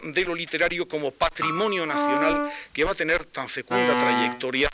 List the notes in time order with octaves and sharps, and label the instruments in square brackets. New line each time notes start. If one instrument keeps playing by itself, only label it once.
[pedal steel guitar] C#6 E6
[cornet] D4
[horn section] B2